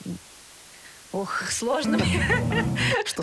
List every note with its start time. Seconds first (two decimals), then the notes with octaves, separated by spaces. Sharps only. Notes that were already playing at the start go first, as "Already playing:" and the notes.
1.84 A3
1.99 F2
2.17 D#2
2.31 D#1
2.50 A1
2.64 C2
2.80 B2